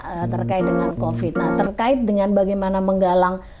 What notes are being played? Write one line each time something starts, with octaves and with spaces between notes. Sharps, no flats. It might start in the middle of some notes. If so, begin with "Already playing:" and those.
A#2
F3 A#3 C#4
A#2
F3 A#3 C#4